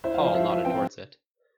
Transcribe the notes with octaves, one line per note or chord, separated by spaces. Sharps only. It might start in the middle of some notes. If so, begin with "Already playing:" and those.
E4 C5
F5
F3
F5
F3 E5
F3 E5
C4 G5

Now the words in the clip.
Paul nodded towards it.